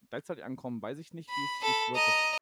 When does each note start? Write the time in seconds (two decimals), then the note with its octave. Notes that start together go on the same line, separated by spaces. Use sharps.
1.29 B5
1.62 A4 B5
1.95 D#5 A#5